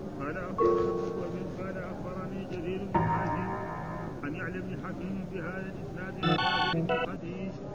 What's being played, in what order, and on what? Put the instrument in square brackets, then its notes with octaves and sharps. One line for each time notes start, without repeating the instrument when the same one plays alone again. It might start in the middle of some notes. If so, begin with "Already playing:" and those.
[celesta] F4 A4 A#4 C#6
[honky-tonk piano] A1 A#5
[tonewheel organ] D#3 F3 F#5 E6 A6
F#5 G5 A5 C#6 F#6
E3
B4 E5 F#5